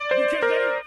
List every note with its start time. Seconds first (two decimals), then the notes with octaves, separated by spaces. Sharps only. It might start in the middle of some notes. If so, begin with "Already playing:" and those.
Already playing: D5
0.11 C5
0.42 A#4